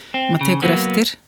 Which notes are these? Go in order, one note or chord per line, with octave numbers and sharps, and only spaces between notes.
C4
C#3
F#3 A#3 B3